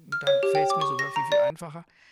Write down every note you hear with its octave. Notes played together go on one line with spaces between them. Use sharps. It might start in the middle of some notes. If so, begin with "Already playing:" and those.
F6
C#5
G4
G5
D6
C#6
A#6
A#5
D5